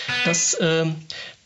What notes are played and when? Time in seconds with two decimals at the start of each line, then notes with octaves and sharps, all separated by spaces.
0.09 B3